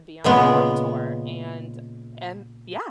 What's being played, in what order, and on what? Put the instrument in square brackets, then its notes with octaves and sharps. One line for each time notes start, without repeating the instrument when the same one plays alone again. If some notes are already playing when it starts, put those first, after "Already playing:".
[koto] A#2 C#3 G#3 B3